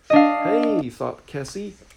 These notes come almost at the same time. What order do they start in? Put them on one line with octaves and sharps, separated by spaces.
D#5 D4 F5